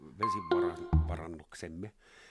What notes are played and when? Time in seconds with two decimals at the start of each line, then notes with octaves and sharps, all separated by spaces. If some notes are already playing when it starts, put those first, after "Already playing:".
0.23 C6
0.51 F4
0.93 D#2